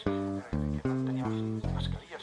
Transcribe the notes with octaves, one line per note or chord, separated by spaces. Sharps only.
G2
D2
C3
A2
F1